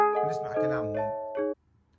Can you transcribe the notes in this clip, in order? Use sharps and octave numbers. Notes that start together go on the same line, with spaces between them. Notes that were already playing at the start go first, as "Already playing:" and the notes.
Already playing: G#4
A4 D#5 F#5
D#4 A4 C5 D#5
C#5 E5 A5
D#4 G#4 C#5